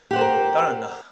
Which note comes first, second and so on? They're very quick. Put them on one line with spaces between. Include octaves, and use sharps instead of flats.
G4 F#5 C5 A4 A#4